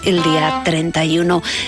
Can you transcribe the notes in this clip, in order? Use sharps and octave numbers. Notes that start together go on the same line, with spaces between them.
C4